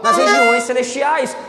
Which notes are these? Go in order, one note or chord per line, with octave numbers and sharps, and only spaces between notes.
D5
F4
D#5
G#4
F5